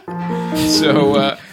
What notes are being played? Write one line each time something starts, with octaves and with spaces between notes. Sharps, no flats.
F3
A#3
D#4
G#3
G#3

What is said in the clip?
So uh,